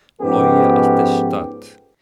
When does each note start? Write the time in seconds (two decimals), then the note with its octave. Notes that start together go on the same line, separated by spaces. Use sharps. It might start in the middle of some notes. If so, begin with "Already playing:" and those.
0.22 G#2 F3 B3 C#4 G4 A4